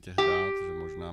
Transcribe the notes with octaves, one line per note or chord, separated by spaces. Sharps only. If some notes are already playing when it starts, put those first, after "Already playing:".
G4